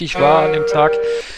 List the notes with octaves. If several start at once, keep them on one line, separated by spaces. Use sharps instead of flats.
F#3 A#4
G3